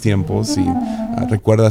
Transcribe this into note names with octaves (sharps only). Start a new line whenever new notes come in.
D3
D#3
G#3
A3
D4
C#4
C4
B3
A#3
A3
A3
A#3
B3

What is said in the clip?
tiempos, y recuerda